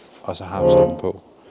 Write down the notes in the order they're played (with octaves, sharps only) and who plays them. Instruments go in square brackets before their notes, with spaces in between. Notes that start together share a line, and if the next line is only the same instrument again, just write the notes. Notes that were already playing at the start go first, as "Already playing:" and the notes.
[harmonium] D#2 C#3 F3